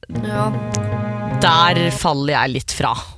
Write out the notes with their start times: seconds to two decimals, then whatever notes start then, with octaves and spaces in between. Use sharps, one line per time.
0.15 A#2 G#3
0.35 C3
0.54 A#2
0.73 G#2
0.92 A#2
1.31 C3
1.70 C3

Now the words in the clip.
Ja. Der faller jeg litt fra.